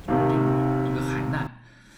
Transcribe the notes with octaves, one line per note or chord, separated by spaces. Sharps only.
D#2 C3 D#3